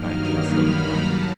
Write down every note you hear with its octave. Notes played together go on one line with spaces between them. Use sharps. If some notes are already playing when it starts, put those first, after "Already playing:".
Already playing: G2 D#3 F#3 A#3 D#4 F6
B5
A#5
C#3 F#3 A5